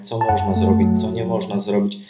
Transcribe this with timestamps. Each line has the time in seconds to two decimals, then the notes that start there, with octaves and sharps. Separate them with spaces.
0.21 A5
0.29 F#2 F#5
0.56 A3
0.83 F#3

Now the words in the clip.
Co można zrobić, co nie można zrobić.